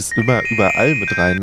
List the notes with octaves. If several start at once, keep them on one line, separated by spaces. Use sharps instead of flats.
A#6
D7
C7
D#7
D#7
D7
D#7
D7
G6
G6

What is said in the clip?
es immer überall mit rein,